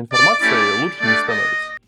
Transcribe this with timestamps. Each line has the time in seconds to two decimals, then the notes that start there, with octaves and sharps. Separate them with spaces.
0.13 D5
0.41 A3 C#4 E4 G4 D5
1.00 A3 D4 G4 D5
1.29 D#5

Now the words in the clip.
информации, лучше не становится.